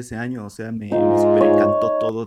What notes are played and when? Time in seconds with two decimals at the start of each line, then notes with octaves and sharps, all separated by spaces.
0.92 G#2 D#4 F4
1.41 C#5